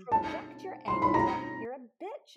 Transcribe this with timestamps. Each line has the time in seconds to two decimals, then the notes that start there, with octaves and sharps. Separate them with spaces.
0.12 A5
0.88 C6
1.02 B5
1.14 A#5